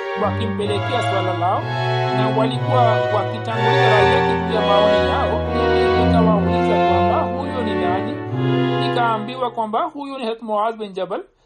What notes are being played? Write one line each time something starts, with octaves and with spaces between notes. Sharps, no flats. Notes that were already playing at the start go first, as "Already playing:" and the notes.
Already playing: G4 A#4 C#5
G2
A2 E4 G#4 C#5 F5
B2 F#4 A4 C5 E5 G#5
C3
A#2 F#4 B4 D#5 F#5
A2
B2 G4 A#4 C#5 F#5 A5
F2
C#4 F#4 B4 D#5 G#5
E2
A#3 D#4 F#4 B4
F2
F2 F4 A4 C5
F#2
A3 D4 F#4
A2
C3 F4 G#4 B4